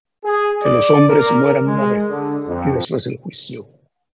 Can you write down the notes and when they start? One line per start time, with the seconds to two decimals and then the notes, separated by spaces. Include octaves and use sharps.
0.25 G#4
0.63 D5
1.09 A#4
1.66 G#3
2.09 D3
2.47 F2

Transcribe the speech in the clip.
que los hombres mueran una vez y después el juicio